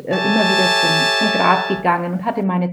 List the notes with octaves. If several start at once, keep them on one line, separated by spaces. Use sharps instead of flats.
G4 A4 C#5 E5 G#5 A5